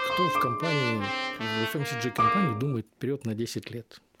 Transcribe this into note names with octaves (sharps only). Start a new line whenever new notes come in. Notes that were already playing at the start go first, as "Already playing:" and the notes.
Already playing: C5 D6
C6
D6
D4
C4
A3
A#3
A#3 D6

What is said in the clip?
Кто в компании, в FMCG компании думает вперед на 10 лет?